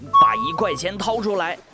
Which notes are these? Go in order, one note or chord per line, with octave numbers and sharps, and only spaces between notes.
C#6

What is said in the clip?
把一块钱掏出来，